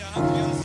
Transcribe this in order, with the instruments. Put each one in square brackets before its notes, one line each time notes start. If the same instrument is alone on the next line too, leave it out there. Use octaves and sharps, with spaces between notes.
[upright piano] F#1 F#2 D#3 F4